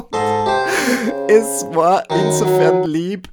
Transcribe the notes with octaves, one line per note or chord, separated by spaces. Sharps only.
G#2 A4 D#5 C6
C3 G4 C5
C#3
F#2 D#3 D#4
F#3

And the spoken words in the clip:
es war insofern lieb.